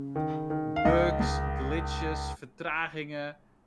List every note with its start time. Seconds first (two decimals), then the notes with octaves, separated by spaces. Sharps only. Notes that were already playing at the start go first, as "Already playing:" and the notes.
Already playing: C#3
0.16 D#3
0.50 D#3
0.76 F5
0.85 C#2 D#5
1.20 C#2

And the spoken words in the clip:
bugs, glitches, vertragingen.